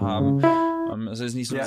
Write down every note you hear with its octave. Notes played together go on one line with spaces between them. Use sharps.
G2
C#3
E4